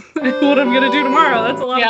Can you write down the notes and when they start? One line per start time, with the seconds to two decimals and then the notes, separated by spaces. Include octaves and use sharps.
0.21 D4 C5
0.43 G3
0.66 G3 B4
0.88 G3
1.11 F#3
1.33 A1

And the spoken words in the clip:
what I'm gonna do tomorrow. That's a lot Yeah.